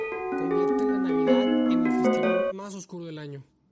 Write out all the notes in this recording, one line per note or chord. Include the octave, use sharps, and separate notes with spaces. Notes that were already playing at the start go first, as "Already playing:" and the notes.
Already playing: A4
F#4
C#4
G#4
C4
C4
G#4
B3 C5
D#4
B3
F#4
A3 C5
A3 C#5